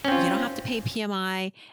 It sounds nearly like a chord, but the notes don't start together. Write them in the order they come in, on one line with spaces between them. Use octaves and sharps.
C#4 C4 F4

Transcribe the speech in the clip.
You don't have to pay PMI